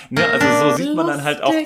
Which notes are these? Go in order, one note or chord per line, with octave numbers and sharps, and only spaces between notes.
A#3
D4